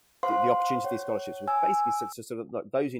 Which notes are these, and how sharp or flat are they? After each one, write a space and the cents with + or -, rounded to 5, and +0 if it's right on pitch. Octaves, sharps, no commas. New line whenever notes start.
C5 +5 F5 +30 C6 +0
C#5 +0 F#5 +35
G#5 +0 E6 +0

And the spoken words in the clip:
The, the opportunity of these scholarships was basically so, so sort of like those who